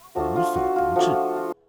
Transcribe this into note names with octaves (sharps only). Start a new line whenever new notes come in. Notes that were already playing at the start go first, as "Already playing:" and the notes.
F3 A3 D4 F4 F#4
F4
F#4
F4
F3 A3 D4 F4 F#4
F4